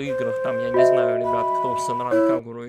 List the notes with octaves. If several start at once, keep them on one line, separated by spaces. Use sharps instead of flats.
C5
F#4 D#5 E5
B5
E4 C#5